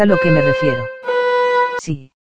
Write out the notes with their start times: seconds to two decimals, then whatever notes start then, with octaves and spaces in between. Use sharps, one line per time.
0.10 C5
1.05 B4